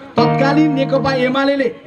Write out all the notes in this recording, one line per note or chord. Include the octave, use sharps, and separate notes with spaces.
D#3 A#3 D#4